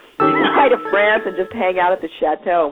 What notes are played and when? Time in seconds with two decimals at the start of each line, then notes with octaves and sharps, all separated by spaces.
0.20 D#3 C#4 G4 A4 E6
0.85 A4 G#6 A6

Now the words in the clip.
Yeah. Fly to France and just hang out at the chateau.